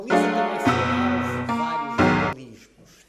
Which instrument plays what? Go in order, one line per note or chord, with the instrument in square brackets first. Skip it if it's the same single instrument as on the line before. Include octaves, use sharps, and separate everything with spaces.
[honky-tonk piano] F#3 G#3 A3 D4 F4 G#4
F#1 B2 B3 E6
A#3
B1 E2 G#2 D#3 F#3 G#3